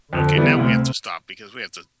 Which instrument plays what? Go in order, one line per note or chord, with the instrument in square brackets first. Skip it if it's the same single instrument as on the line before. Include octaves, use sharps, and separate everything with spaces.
[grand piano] F2 [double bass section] D3
[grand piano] E3 G3 B3
[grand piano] D2 [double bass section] C3